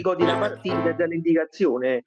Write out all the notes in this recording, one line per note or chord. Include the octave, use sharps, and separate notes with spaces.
A2 A3 C4 A4
A2 A3 C4 A4